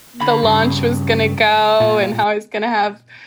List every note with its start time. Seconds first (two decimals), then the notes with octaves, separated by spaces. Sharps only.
0.21 D3 B5
0.43 G2 C#3
1.80 A#2 F4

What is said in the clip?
the launch was going to go and how I was going to have